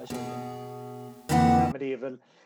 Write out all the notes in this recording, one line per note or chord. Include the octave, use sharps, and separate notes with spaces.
B2 G#4
F2 A#2 D3 E3 A4 F#5